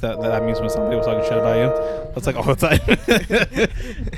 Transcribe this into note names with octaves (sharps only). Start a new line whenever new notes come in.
A2 F4 A#4 D#5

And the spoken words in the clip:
That that means when somebody was talking shit about you. Damn. That's like all the